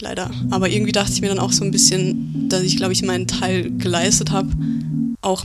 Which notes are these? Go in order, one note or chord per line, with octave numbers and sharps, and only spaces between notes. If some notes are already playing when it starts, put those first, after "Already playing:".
B2
F#3 B3
B2
F#3 B3
B2
F#3 B3
B2
F#3 B3
D#3
A#3 C#4
D#3
A#3 C#4
D#3
A#3 C#4
D#3
A#3 C#4
A#2
F#3 B3
A#2
F#3 B3
A#2
F#3 B3
A#2
F#3 B3
D#3
A#3 C#4
D#3
A#3 C#4
D#3
A#3 C#4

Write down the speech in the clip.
leider. Aber irgendwie dachte ich mir dann auch so ein bisschen, dass ich, glaube ich, meinen Teil geleistet habe. Auch